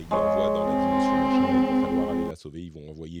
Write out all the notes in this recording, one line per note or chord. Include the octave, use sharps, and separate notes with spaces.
G#3 C#5 C6
C4